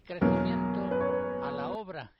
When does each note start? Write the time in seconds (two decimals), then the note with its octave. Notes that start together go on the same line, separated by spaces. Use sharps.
0.21 E2 B2 F#3 A#3 A#4
0.91 B4
1.01 C#5
1.09 B4